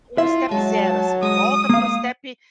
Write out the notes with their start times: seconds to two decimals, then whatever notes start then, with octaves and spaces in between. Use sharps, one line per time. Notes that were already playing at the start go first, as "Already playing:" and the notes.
0.18 E4 F4 E5
0.51 F#3 G#3 A5
1.23 G#3 D#6
1.69 A#3 F5